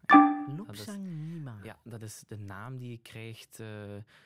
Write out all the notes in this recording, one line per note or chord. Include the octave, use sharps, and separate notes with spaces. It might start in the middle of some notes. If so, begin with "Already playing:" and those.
D4 G5 D6 A6